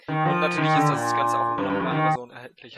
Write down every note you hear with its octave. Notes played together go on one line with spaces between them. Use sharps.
D#3
F3
D#3
D3
A#2
G2
G2
F2
D#3